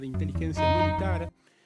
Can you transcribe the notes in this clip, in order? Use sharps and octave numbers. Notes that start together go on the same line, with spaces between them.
F#2
E2
F2 D#4
F#2
F2